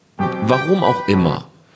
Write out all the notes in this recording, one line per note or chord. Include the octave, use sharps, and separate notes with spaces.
B2 F#3 C4 G4 G5
G4 G5
B4 B5
B2 F#3 C4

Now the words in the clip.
warum auch immer,